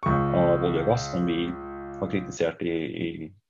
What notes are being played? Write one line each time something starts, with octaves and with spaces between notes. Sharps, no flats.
C#2 C#6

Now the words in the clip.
av olje og gass, som vi har kritisert i, i